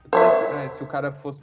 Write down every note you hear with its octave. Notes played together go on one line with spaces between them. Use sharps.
C5 C#5 E5